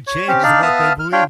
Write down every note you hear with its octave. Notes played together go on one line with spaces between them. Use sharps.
C#5
C4 C#4 G4
D4 D#4 D5 F5
B3 E5 F5 A5 D#6 F6
F6
D4 F4 C#5 F5 G5